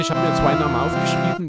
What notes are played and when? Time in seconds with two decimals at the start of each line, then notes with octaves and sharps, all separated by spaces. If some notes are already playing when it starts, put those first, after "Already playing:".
Already playing: E4
0.15 C3 E3 G3
0.54 E2 F4
0.93 C3 E3 G3